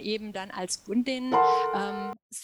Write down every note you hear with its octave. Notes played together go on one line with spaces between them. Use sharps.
A4 A#4 F#5 A5 C6